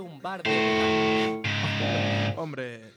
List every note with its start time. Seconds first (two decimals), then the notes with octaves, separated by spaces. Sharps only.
0.46 A2 F#4 C5
1.45 G#2 C#3
1.80 A#1